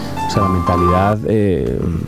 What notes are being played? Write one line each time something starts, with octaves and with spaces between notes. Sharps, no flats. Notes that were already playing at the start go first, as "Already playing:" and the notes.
Already playing: F1
A5
F2 D6
C6
E2 C6
D6
C6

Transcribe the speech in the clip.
O sea, la mentalidad, eh,